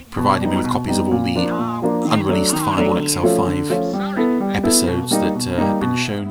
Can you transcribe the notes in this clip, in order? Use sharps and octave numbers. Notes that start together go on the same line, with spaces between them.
B2
G3 B3 D#4
B2
G3 B3 D#4
A#2
F3 A#3 D4 F4
A#2
F3 A#3 D4 F4
D#3
F#3 A3 D4
D#3
F#3 A3 D4
D3
F3 A3 C#4 F4
D3
F3 A3 C#4 F4
G3
B3 E4 A4
G3
B3 E4 A4
B2
G3 A#3 D#4
B2
G3 A#3 D#4
B2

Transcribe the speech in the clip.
provided me with copies of all the unreleased Fireball XL5 episodes that uh, had been shown